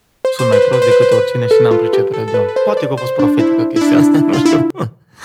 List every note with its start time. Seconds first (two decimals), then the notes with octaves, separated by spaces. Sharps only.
0.25 C5
0.39 C5
0.52 B4
0.62 C5
0.73 B4
0.82 C5
0.91 B4
1.02 C5
1.12 B4
1.51 A4
1.71 F4
1.93 G4
2.13 A4
2.28 A4
2.34 B4
2.48 B4
2.56 C5
2.77 D5
2.97 C5
3.19 D4
3.39 E4
3.76 E4
3.81 D4
4.33 F4
4.45 E4